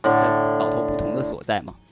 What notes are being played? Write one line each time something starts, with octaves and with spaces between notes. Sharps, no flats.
A2 D3